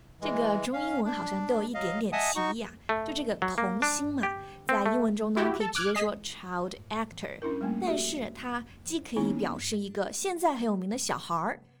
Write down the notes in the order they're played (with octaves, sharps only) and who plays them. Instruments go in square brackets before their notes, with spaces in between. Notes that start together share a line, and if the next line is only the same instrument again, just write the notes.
[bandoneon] E3 G#3
C#4 F5
D4
F#3 D#5 F5
D#5 E5 F#5 G#5 A5 D#6
D#4 F#4 C#6
[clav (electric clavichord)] A3
F#3
A#3
D4
G4
C4
A3
[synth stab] E4 F#4 G4
A4
D6 F6 F#6 G#6
G#4 D#5 B6 C7
[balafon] C#4 D4 E4 A#4
G3 A3 A#3
F#4 G4 A4 E5
D#3 A#3 B3 C#4 D#4 E4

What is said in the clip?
这个中英文好像都有一点点歧义啊。就这个童星嘛，在英文中呢可以直接说 child actor，但是它既可以表示一个现在很有名的小孩儿，